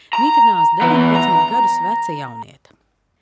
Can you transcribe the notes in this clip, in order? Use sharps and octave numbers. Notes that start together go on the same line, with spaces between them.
A#5
E3 B3
A#5